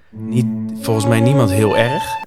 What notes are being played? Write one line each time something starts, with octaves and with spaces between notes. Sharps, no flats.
A2
C#4
A5